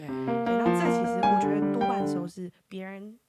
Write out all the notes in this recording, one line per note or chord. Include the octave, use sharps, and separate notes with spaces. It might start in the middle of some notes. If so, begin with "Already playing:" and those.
C3
A#3
A#3
F3
A#3
A#3
G3 G#5
D3
G3
G3 G5
D3